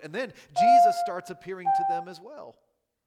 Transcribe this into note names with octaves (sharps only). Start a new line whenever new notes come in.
F5
G5